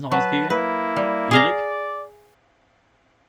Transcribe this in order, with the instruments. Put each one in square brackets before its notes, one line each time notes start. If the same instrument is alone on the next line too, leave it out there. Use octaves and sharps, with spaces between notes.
[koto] F#3 [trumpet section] B4 A5
[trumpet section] A#3 E4 [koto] B4
[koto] G3
[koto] G#4 F5 A#5 [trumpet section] D5